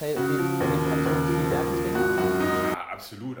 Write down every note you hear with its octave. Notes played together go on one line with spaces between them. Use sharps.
C#3 F#4
F3
D#2
C#3
D#2
F3
D#2
F3
G#1 F#4
F#2 F#4
G#1 D#4